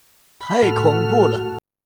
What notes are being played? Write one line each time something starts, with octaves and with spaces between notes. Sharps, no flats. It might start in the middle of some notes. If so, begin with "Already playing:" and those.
B5
A2 F#4 A4 F6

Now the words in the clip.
太恐怖了！